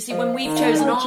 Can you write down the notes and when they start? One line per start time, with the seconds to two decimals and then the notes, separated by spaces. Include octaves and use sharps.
0.10 F3 D#5
0.34 F5
0.45 D#3
0.57 F5
0.79 G#5